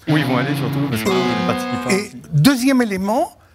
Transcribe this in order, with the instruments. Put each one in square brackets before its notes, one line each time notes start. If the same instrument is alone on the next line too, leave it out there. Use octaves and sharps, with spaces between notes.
[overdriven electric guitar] C#3 E3
A2
[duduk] B3 [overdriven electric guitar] C5 G#5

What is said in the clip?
Où ils vont aller surtout Parce que là, on a Euh, une partie qui part Et aussi. deuxième élément,